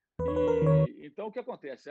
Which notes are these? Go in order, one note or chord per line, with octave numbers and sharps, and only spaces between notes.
E2 B4
C#5
B4
A#4
D#3 C#5